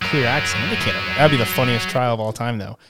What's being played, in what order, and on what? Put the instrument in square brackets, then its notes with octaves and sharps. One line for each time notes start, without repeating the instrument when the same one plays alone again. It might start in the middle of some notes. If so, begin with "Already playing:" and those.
[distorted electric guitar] F#3 A#4